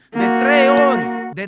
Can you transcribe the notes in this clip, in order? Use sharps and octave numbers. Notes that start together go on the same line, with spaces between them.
A#3 F#4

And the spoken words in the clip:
De trei ori, de